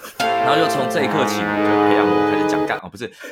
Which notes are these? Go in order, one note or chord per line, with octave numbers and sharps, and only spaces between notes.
A2 A3 G4 C5 F5
G#2
D3 D#4 G#4 B4 D#5